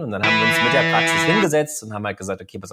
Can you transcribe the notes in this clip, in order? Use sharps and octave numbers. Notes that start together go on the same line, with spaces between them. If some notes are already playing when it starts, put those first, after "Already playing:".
E4 B4